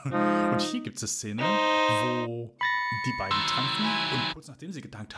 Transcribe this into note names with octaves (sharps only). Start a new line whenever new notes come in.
F3 G#3 D#4
D#4 C5
B5 A6 A#6 C#7
D#3 F#3 C6 E6
E4 G#5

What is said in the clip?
Und hier gibt es eine Szene, wo die beiden tanken und kurz nachdem sie getankt